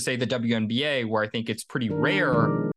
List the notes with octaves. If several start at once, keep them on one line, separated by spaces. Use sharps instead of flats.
D#3 D4 A#4
B2 D#3 F3 G#3 A#4 D5